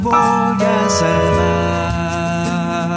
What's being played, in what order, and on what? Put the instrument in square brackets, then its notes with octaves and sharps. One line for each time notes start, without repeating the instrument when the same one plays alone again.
[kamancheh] G#5 A5 [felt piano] D6 E6
[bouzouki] G#3 F4 G#4 [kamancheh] B4 D5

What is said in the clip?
voy a salvar.